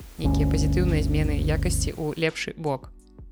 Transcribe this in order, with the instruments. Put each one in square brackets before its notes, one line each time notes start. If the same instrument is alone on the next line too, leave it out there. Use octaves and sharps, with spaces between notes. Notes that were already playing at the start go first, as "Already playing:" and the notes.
[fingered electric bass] G1 D2 C#4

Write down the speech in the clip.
нейкія пазітыўныя змены якасці ў лепшы бок.